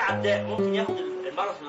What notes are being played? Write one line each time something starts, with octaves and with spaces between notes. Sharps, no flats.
G#2
G3
F#4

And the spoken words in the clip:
عداء ممكن ياخد الماراثون